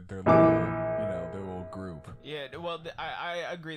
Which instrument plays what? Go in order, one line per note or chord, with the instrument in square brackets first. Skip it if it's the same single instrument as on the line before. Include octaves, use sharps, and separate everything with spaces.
[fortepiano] A#1 E3 D6